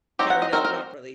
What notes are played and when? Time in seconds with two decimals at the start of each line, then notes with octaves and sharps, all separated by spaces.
0.19 F#3 C4 D#4 G4
0.30 F#5
0.42 D#5
0.53 F#3 C4 D#4 A#4
0.65 A#4